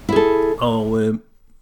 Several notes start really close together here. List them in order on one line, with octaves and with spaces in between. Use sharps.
E4 G#4 A4